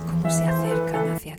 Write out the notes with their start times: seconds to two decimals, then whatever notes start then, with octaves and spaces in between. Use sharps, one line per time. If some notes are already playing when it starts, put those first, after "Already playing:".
Already playing: E2
0.24 E3 E5
0.48 C5
0.59 E3
0.65 A4
0.71 B4
0.93 E3 A4